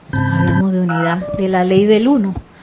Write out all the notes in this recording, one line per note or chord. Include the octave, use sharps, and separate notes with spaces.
G#2 C#3 C4 A5 B5 G6
F5 G#5 A#5 E6 F#6
D5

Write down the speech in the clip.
Hablamos de unidad, de la ley del uno.